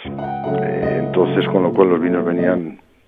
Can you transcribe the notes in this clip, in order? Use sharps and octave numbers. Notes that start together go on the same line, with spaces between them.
C#2
F#5
G5
C#3 F#3 A3 F#5
C#2 D#5
C#3 F#3 A3
A#2
F#3 A3
A#2 D#5